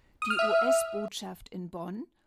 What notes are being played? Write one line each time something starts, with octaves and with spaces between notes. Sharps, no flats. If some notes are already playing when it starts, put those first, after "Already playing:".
D#6
F6
E5